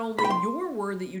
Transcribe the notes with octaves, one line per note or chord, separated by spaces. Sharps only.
B5
G5
C6